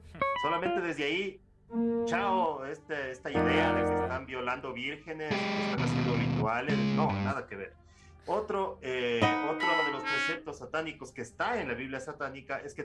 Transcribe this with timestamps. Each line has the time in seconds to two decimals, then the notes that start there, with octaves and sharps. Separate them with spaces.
0.22 C#5
0.36 B5
0.66 F4
1.72 A#3
3.35 F2 A3 D#4 F4 A#4 D5 F#5 D#7
5.31 G#3 G4
5.78 D#2 B2
6.69 C#2 G#3
7.09 G2
9.22 D#4 D#5 F#5 B5
9.60 A4 A#4 B5
10.05 C#4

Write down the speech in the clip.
Solamente desde ahí chao, este, esta idea de que están violando vírgenes y que están haciendo rituales, no, nada que ver. Otro, eh, otro de los preceptos satánicos que está en la Biblia satánica es que